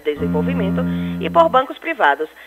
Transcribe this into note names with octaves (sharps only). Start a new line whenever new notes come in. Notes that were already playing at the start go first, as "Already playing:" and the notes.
F2